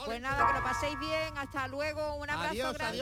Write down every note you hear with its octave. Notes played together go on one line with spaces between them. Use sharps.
A#5 B5 C#6 D6 E6 G#6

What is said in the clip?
Pues nada, que lo paséis bien, hasta luego, un abrazo Adiós, grande.